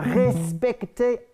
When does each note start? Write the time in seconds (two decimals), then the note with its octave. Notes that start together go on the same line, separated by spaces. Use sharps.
0.06 B3
0.15 F#3
0.25 C3
0.34 E3